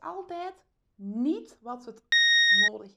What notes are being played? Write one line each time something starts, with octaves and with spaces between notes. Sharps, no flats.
A#6